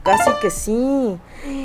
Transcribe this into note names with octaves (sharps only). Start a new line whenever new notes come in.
B5
A5
F5
D5